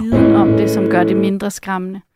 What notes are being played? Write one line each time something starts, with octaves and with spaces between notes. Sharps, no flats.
A2 E3 G#3 C#4 E4
A2